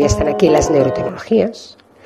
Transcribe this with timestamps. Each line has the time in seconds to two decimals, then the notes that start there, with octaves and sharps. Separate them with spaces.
0.01 G#3
0.25 F#4
0.47 F3
0.66 B4
0.80 D#5